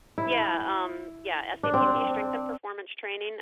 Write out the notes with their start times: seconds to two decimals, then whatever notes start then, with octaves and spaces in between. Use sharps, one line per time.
0.18 E4
1.63 D4
1.74 C4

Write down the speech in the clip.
Yeah, um, yeah, SAPT Strength and Performance Training.